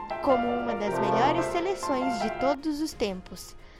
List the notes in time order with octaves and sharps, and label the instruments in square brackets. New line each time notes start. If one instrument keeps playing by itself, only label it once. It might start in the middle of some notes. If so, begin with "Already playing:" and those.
Already playing: [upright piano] A5 A#5 C6
E5 G5
D5 F5
D5 F5
A#4 D5
[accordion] C3 F3 A3 [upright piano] G4 A#4
[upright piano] A#4 D5
C5 E5
A5 C6
F5 A5
E5 G5
F5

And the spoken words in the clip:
como uma das melhores seleções de todos os tempos,